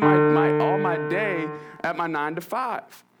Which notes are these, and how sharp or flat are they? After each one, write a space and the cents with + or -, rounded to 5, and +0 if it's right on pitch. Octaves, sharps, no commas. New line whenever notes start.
D3 +40